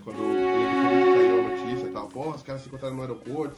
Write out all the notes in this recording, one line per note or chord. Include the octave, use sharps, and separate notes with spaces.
C#4 F#4